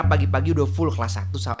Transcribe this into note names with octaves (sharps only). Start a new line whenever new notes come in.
F#2